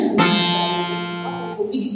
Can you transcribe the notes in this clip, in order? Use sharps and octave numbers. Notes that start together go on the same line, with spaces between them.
F3 A4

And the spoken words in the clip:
genadig daarin. Ik las even op